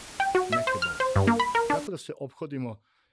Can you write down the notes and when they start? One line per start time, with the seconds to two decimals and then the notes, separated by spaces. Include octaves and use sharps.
0.20 G5
0.35 F#4
0.52 E5
0.67 C5
0.82 F6
1.00 C5
1.16 G2
1.27 A#3
1.40 B5
1.55 A#4
1.70 D4